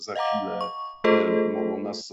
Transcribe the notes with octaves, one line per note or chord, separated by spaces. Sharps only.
D#5 F5 F#5 A#5 D6
C#6
A3 F4 G#4 A4 C5 D#5